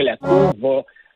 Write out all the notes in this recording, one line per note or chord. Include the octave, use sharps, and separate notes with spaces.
D2 D3 F#3 C#4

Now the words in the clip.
la Cour va